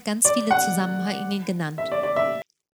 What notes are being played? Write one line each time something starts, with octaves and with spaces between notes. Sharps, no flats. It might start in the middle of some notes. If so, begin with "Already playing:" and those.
D5
F#5
E5
D5
D5
E5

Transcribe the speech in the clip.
ganz viele Zusammenhänge genannt.